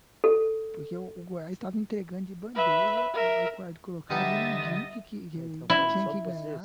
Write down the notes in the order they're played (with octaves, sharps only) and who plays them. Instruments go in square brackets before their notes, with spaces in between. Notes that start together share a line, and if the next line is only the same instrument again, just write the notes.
[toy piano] A4
[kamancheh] B4 E5
A#4 E5
[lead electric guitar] D3 [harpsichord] G3 B3 D#4 [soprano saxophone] D#5 [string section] E5 A6
[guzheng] E4